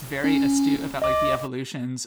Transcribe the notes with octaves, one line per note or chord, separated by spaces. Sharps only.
C#4
D#5 D6